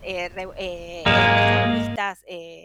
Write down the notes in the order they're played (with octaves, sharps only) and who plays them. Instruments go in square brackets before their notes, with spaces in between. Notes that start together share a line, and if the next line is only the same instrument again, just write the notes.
[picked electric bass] G#2 F#3 [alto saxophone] G#3 [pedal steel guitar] A#3